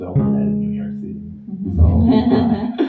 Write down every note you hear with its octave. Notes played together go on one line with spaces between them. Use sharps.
C#3 G#3